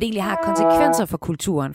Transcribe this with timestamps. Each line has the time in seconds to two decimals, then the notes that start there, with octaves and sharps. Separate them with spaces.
0.22 E4
0.55 E3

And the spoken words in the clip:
det egentlig har konsekvenser for kulturen.